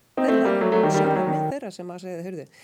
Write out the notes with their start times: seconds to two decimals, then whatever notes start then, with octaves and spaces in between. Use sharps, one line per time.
0.17 C4 D#4
0.28 A3 C4
0.45 G3 A#3
0.61 F#3 A3
0.72 F#3 A3
0.83 D#3 G3
0.94 D#3 G3
1.04 D#3 G3
1.16 F#3
1.27 D#3